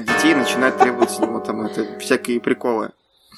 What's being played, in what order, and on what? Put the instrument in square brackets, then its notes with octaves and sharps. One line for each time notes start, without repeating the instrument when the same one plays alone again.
[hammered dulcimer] G2 G#3 F#4 [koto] A#3 D#4 A4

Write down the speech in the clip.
детей, начинает требовать с него там это всякие приколы.